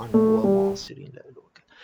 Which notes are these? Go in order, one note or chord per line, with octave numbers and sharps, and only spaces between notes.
A3
G3